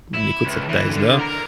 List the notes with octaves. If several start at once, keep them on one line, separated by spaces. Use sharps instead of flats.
E4
C#2
E3
D3
A#4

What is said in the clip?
écoute cette thèse-là,